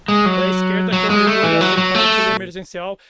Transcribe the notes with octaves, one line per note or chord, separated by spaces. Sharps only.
G#3
F#3
F#3
G#3
A3
E3
F#3
F#3
A3